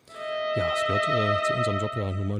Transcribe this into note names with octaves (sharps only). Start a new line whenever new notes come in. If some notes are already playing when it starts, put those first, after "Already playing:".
D#5 E5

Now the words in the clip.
Ja, es gehört äh, zu unserem Job ja nun mal